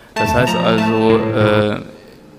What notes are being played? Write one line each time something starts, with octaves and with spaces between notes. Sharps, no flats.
A3 A5
F3 A#5
A3 A5
A2
A2